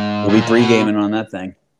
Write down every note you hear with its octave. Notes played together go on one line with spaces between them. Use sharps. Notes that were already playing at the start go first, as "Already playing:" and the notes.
Already playing: G#2
G#2
A#2
B2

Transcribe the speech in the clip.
we'll be pre-gaming on that thing.